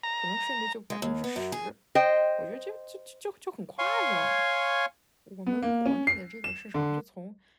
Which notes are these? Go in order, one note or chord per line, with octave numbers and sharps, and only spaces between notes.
A#5
G#3
D#2
B3
F#2
G#4
C5 D#5 G5
C#5 F5 G#5 C6 C#6
B3
A#3
C#4
C7
E7
D3